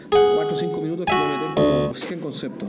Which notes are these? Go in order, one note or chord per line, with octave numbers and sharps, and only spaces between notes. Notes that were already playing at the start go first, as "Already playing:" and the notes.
G#4 F#5
F#4 E5 G#5
D2